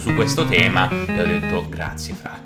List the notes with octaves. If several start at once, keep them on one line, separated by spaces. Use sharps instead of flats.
D#3
C#3
C3
A#2
C3
F#3
G#3
G#3
G#3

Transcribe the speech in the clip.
su questo tema e ho detto grazie Fra.